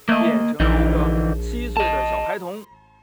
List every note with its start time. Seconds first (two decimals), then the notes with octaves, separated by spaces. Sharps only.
0.09 A3 A#3 D#5
0.60 A#1 D3 E3 D#4
1.77 D#5 A5